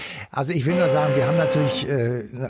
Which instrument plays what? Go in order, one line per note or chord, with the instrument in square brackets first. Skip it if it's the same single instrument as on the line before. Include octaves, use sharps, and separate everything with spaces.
[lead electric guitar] G2 C4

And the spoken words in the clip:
Also ich will nur sagen, wir haben natürlich äh,